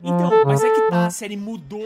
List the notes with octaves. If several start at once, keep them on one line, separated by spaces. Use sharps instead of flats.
F3
A4
C#3
A4
F3